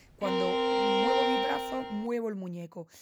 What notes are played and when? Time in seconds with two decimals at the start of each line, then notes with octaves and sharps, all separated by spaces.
0.22 C4 A#4